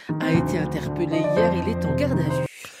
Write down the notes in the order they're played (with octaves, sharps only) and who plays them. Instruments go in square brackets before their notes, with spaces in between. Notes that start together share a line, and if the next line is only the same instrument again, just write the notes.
[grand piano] D#3
C4 C5
D2
D2
D3
F3 D#5
D5
F2 C4 C5
F2
C3
D#3
C5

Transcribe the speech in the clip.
a été interpellé hier. Il est en garde à vue.